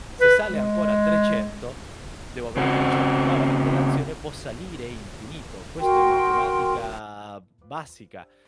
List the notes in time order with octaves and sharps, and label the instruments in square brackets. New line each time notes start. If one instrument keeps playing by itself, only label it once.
[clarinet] B4
G#3
[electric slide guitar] C#3 C4 F#4
[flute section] F#4 A#4 G5 C6